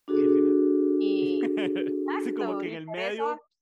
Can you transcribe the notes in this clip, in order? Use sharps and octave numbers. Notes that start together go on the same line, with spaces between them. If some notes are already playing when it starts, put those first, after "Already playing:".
D4 F#4 G#4 A4